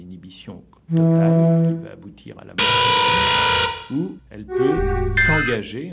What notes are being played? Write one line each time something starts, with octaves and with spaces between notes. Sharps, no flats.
E3
A#4 B4
F#4 G4
D#1 G#2
D#6 E6 F#6 G6 A6 C7